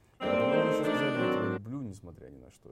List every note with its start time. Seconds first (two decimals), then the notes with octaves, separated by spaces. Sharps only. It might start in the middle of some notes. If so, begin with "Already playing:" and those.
0.21 G3 A#3 C4 D4 A4
0.52 D#3 A3 D#4 A4 C5
0.83 D#3 A3 D4 D#4
1.14 D#3 F#3 C4 F#4